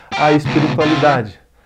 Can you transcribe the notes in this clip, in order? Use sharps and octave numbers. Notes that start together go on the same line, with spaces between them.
G4 A#4
C#2 B2
C3 F4
E3